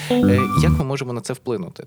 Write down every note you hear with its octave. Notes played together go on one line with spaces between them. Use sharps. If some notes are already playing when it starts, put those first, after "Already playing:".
B3
G2
D6
D#2